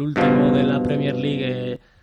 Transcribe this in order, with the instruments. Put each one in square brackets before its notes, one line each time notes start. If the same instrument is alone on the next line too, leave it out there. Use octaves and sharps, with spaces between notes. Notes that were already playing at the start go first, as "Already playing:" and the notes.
[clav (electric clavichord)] G2 B2 F3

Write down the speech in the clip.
último de la Premier League eh,